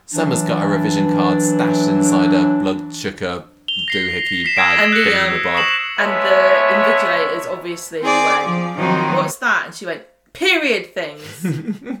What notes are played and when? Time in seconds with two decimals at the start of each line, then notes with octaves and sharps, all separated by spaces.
0.14 E3 F#3 D4
3.68 F7 G7
3.88 A#6 C7 G7
4.45 B6 C7 E7
4.57 D#6 E6 G#6 A#6 D7 E7
4.92 F#6 C#7
5.54 C#6 D#6 A#6 C7 E7 F#7
5.99 G#3 A3 B3 E4 C#5 E5
8.01 C4 G#4 D5
8.43 F3
8.76 D#3 F3 F#3 C4 D#4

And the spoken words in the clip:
Summer's got a revision card stashed inside a blood sugar doohickey bag And the, um, thingamabob. And the invigilators obviously went, "What's that?" And she went, "Period things."